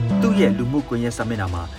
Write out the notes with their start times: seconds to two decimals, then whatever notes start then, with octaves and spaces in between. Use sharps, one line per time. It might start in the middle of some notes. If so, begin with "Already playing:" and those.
Already playing: A#2
0.11 G3